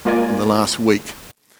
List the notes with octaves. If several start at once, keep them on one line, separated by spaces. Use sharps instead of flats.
G#3 A#3 F4 A#4 D5 G#5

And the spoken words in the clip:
in the last week.